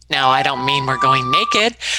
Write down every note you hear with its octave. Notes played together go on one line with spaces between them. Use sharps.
G5
B5
D6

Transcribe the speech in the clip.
Now, I don't mean we're going naked,